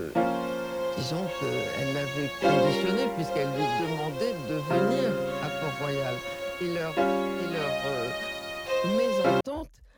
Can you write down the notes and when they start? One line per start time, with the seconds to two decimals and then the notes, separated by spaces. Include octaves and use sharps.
0.15 F3 A#3 C#4 F4 C5
1.29 C#5
2.42 G3 C#4 F4 C5
2.71 A#4
3.28 C5
3.56 G#4
3.85 A#4
4.13 C5
4.70 C#3 G3 C4 F4
5.27 C#5
6.40 C#5
6.97 G3 C#4 F4
7.54 D#5
8.67 C5
9.24 C3 G3 C#4 F4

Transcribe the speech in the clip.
disons qu'elle l'avait conditionné puisqu'elle lui demandait de venir à Port-Royal. Et leur, et leur euh, mésentente